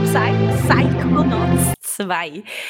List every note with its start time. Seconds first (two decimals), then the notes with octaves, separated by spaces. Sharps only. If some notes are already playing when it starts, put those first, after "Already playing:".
Already playing: A2 E3 G4
0.45 E2 C3 F3
1.22 E2 C3 F3 F4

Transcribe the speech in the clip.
Psy Psychonauts 2